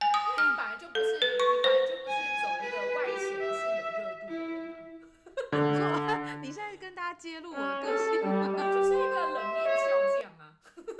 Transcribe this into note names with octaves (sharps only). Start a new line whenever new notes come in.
G#5
D#6
F6
A4
B4
C#6
C5
G#5
B4
G4
E5
E4
D3
C#4
A4
G3
G4
C5
E5
C#5